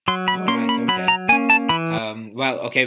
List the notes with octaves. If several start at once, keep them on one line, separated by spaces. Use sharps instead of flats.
F#3 C6
B5
A#3 C#4 C6
B5
F#3 B5
A#5
A#3 C#4 G#5
A5
E3 B5